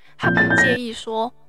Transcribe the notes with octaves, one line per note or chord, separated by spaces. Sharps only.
A#2 F3 C4 F4 G6
A6
G6
A#6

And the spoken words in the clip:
他不介意说